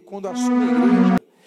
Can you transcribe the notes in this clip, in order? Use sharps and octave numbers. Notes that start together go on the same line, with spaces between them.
B3
A#3
F#3